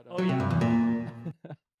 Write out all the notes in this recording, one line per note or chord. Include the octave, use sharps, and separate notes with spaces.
F#3
C3
G2
E2
A#2